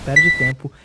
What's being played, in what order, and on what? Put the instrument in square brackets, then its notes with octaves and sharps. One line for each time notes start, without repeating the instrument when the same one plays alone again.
[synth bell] B6